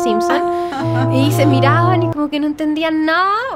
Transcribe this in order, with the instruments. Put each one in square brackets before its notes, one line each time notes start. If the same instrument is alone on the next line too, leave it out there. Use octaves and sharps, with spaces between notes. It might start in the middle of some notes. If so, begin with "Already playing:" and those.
Already playing: [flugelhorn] F4
[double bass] A#2 [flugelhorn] E4
[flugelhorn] F4
E4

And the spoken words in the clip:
Simpsons. Y se miraban y como que no entendían nada.